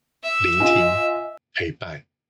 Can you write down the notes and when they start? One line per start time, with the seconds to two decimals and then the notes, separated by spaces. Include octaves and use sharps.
0.23 E5
0.60 F4 D#5 G#5